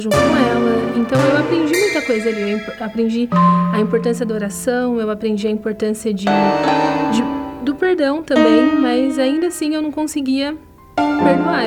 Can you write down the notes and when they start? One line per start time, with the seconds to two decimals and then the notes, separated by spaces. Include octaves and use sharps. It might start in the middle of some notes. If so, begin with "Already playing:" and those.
0.11 F2 C#3 A#3 C4 F#4 D5
1.15 C3 D4 D#4 A#4 B4
1.73 E5 G#6 A#6 C7 D7
3.32 F3 C6
6.27 D#3 D4 E4 G4 A4 F#5
6.63 C#4 A4 B4 G5
8.36 D#4
10.97 D4 F5
11.19 F3 G#3 A5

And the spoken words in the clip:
junto com ela. Então eu aprendi muita coisa ali. Eu aprendi a importância da oração, eu aprendi a importância de, de do perdão também, mas ainda assim eu não conseguia perdoar,